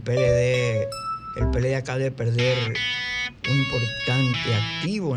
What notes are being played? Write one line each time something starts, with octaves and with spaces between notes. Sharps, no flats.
D5
C#5
E6
C2
B2
B3
C#5
E3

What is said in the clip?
PLD, el PLD acaba de perder un importante activo